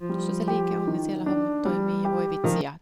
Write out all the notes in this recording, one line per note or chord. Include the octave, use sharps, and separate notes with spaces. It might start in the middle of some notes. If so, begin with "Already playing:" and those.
Already playing: F3
G3
G4
D#3
D4
G3
G4
D#3 F3